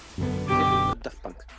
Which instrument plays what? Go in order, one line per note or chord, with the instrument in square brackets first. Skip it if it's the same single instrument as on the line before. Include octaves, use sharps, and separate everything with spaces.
[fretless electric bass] F#2 D3 B3
[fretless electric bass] F#2 B2 D3 [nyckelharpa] G4 D6